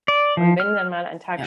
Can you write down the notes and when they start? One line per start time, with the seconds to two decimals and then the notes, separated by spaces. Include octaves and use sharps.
0.08 D5
0.37 F3
0.60 F6